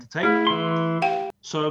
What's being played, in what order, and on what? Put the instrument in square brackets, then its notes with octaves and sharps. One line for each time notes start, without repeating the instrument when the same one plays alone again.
[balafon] A3 G#4 [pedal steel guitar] E4
[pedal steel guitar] E3 C6
[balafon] G4 F5 G5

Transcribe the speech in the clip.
to take. So